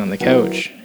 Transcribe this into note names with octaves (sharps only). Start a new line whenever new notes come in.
F#3 B3 E4 A#4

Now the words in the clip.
on the couch.